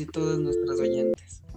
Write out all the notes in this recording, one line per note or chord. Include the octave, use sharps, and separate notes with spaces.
F4 A4
F4
A4
F4
A3 C5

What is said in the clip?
y todas nuestras oyentes.